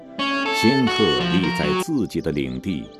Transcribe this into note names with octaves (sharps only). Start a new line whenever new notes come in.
C#4
A4
F#4
F3
A#4
F#3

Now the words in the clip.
：“仙鹤立在自己的领地，